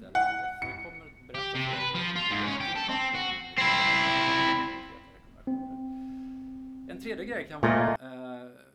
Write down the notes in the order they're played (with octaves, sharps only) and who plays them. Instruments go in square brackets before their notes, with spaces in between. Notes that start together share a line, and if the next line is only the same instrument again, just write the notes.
[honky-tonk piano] F#5
C#7
[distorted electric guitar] G4
C3
B4
F3
F4
G#2
C#4
G4
A4
C4
F#4
[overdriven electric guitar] C4 E4
[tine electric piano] C4
[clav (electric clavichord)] A#2 [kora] A3 F4 D#5